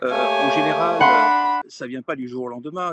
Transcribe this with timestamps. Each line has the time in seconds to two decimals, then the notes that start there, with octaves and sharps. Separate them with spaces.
0.10 A3 A#3 G4 C#5 G#5
1.01 D4 F#5 B5 C6